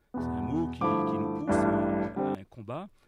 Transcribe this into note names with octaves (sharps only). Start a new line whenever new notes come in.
E2 B2 B3
G2 D3 F3 A3 E4 D6
A1 G2 E3 G3 D4
D3 G3 C4